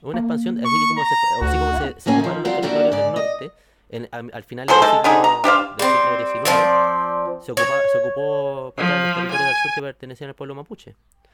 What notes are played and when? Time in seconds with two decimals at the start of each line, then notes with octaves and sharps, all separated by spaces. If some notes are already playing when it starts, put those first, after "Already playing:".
0.14 A#3
0.65 C#6
0.97 A#5
1.42 D2 F#4
2.06 D2 A2 A#3 C#4 G#5
2.20 D#3 F3
2.45 F#3 G3 C4 F4
2.62 G3 A#3 D4 E4 F#4
2.92 G#2 D5
3.16 D#5
4.68 F#3 G#4 A4 C5
4.82 G#3 A4
5.04 D3 G3 D#4 G#4
5.24 A#5
5.44 D4 G4 C5 F5
5.79 G3 C4
6.45 F3 C4 D5
7.57 C#5
8.77 F3
9.31 G#5